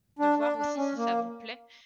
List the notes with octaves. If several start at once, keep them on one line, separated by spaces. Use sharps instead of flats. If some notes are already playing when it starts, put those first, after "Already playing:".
D4
D4
D4
C#4
A#3